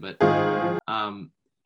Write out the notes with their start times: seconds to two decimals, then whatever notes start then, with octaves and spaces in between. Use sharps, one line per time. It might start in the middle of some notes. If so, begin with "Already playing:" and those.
0.21 G#2 D#3 F4 G#4
0.62 F3